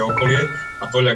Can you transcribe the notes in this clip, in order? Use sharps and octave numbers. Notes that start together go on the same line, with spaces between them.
E6
C#7
A6
F6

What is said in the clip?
okolie a podľa